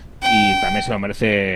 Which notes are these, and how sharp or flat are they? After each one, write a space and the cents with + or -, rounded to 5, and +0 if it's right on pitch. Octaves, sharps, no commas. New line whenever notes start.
G5 -25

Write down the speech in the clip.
y también se lo merece